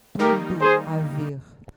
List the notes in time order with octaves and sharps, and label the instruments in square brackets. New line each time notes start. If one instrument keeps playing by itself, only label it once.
[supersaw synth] D#3 G3 A#3 D#4 [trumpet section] G4 A#4
[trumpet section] G#4 C5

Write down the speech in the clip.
tudo a ver,